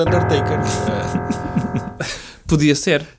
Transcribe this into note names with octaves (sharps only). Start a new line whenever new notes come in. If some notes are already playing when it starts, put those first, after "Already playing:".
E1 G#2